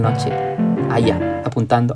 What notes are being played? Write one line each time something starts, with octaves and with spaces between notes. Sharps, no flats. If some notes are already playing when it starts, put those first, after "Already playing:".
A2 C#3 B4 C#5 F#5
G4 B4 F5 F#5
F3 A3
C#3 F3 C#4 F4 G4
F2 D4 G#5 A#5
E4 D5 F5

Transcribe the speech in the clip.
noche, allá, apuntando